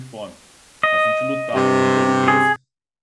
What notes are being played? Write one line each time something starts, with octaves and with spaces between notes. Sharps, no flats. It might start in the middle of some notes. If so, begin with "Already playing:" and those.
D#5
G2 C3
G#4